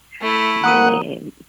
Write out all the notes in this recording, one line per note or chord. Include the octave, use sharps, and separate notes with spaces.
A3 E4
A#3 F#5 A#5 D#6 D#7